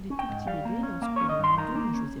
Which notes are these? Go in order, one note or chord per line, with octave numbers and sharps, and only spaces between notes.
C#4
G5
G#2
G3 F5
A#3
C#4
A#3 F5
C#4 C#5
D#5
G2 C6
D#3 A#5
A#3
C#4